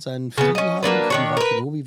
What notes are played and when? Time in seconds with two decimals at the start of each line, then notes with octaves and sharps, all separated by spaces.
0.38 C#3 B3
0.55 C#4 D#5
0.83 F#3 A#3 D4 B4
1.10 D#3 D4 C#5
1.37 A#4 B4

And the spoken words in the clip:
seinen Frieden haben. Obi-Wan Kenobi,